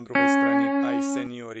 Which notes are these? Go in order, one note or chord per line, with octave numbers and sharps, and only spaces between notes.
C#4